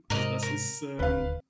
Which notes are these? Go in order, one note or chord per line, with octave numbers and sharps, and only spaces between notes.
G#2 C3 A#4 D5 D#5
A#4
D#1 D2 B4 F5